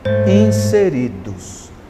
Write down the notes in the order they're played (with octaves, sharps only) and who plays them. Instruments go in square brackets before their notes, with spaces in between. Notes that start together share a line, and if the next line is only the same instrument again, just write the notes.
[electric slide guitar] G#2 A3 [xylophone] C5